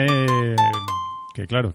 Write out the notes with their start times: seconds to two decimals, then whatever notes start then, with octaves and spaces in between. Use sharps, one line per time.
0.08 D6
0.28 C6
0.58 A5
0.73 D6
0.88 C6